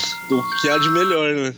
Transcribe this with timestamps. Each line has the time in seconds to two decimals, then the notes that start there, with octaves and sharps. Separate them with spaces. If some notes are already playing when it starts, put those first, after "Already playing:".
Already playing: A#5 C7
0.12 F6
0.32 C#6
0.52 G6
0.72 E6
0.92 E6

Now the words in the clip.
o que há de melhor, né?